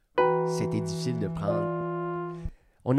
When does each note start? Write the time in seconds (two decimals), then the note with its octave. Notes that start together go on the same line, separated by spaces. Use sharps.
0.18 E3 F#4 B4 G5 A#5
1.48 F4 D5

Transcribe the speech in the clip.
c'était difficile de prendre. On